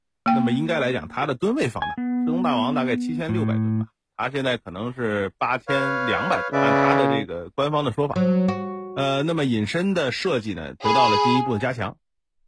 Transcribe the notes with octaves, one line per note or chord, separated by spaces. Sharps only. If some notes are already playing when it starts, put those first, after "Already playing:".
A#3 G5
G#5
B3
A2
B4 C#5 F5
C#3 B4 D5 E5
F#3
F#4
G#4 B5